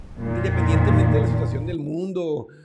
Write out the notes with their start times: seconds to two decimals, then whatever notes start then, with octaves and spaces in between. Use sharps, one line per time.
0.20 F2 A#2 D#3